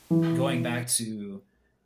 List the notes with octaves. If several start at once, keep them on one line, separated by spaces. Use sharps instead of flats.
E3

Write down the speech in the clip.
going back to,